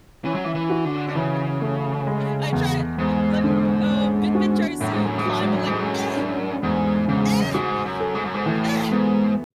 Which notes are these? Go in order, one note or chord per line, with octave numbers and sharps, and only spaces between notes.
E3 C#4
F#3
E3
E3
F#4
D3
D3
C#3 E3
A3
G#3
E2
E2 G#2
D3
C#4
F#4
F#2 A2
G#2
F#2
G#2
F#2 F#3
G#2
F#2
G#2
G#3
F#2
D4
E2 G#2
G#2 C#3
F#2
G#2 F#4
F#2
A4
G#2
F#2
G#2
A2 E3
G#2 B3